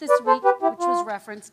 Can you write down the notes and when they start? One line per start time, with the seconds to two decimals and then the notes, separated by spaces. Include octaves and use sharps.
0.09 B4 D5
0.27 A4 C5
0.45 G4 B4
0.62 E4 G4
0.80 F4